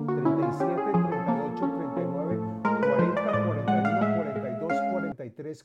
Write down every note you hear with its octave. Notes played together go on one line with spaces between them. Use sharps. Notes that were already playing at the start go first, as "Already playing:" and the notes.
Already playing: D3 A#3
F#4
C#4 E4
F4
C#4 G4
G#4
F3 G#4
A4
A#3
C#4
F3
A2
G#3 A#4
B4
F3 C5
D5
D#5
A2 D5
G#3 F#5
F5
G#3 E5
G#3
C#4 F5